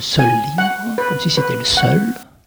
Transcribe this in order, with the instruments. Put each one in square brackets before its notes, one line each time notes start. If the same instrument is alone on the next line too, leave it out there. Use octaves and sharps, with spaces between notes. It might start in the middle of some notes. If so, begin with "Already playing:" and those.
[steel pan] G#5
F#5
B4
B4
F#5